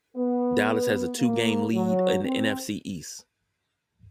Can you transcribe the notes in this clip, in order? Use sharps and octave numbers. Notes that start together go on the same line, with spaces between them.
B3
A#3
F#3
C4